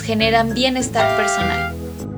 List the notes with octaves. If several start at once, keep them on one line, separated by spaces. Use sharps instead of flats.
G4 E5 F5 G5 B5